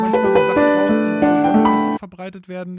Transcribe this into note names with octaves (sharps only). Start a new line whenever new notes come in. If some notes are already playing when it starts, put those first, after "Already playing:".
Already playing: A3 A5
B4
G4
B4
D4 D5
A3
D4 F#5
G5
A3
B5